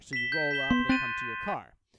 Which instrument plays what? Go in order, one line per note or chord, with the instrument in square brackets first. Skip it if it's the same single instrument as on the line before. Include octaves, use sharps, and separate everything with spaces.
[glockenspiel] B6 E7 G7
G6
B6 E7 G7
[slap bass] B3 [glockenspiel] C6
[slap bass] C4 [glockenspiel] F#6 A6 D#7